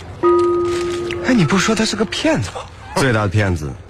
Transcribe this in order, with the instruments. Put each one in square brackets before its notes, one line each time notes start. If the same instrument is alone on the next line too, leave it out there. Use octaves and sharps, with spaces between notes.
[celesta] F4 D#6